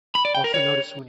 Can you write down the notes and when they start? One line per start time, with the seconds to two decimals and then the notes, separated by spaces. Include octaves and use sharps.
0.15 B5
0.25 D5
0.35 G5
0.44 A#4
0.54 C#5